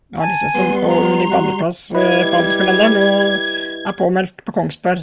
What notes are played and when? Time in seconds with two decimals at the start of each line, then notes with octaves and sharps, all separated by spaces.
0.20 G#5 A5
0.55 G3 B3 C6
0.88 A#5
1.31 F#4
1.95 G3 E4 B4 D#5 G#6